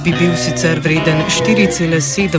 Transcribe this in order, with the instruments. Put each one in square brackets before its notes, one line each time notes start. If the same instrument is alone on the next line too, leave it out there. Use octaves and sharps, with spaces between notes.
[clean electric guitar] B2 D#5
[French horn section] G#2 C#4 D#5 [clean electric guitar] E3 G#3
[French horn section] A#3 F4 B4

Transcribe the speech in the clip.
bi bil sicer vreden 4,7